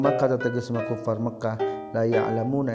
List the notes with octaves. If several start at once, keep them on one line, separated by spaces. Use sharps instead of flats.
G4 C5 D#5 F#5
B4
E4 D#5
D#4 G4
G4 C#5 G5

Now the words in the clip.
makkah tegas ma kufar makkah. La ya'lamuna